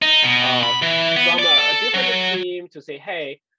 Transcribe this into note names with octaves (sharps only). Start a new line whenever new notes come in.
D#4
B2
B5
E3
B3
D5
A4
F#3